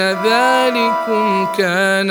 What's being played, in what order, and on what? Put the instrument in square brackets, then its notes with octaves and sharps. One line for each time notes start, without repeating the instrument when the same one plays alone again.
[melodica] E4 D5 F5 B5